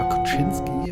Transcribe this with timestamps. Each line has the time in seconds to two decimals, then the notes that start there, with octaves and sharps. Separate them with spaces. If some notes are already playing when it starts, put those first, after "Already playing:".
Already playing: F3 F#5
0.32 C#3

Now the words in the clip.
oder Koczynski